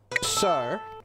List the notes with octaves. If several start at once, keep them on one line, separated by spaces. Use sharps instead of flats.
B4
A4
A4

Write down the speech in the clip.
so